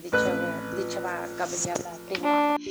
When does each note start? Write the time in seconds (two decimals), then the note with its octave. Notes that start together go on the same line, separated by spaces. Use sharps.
0.12 A1 B4 F#6
2.24 D4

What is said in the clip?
dicevo, diceva Gabriella prima,